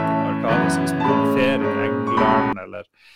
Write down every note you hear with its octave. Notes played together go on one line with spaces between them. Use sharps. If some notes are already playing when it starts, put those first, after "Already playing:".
Already playing: A2 E3 A3 C#4 E5
F#2 E3 B3
A5
A2 G#3 C#4 B5
G#2 G#3 C#4
C#6
C#2 B2 A3 C#4 B5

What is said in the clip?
ikke en Arkade. Så hvis man dro på ferie til England eller